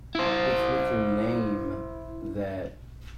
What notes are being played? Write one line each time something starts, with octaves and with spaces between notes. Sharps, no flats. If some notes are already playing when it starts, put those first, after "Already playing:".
E4 C5